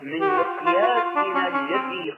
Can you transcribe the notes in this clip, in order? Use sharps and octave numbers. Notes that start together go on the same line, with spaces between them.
G4
F#4
F4
F4
F#4
F4
D4
C#4
C#4
C4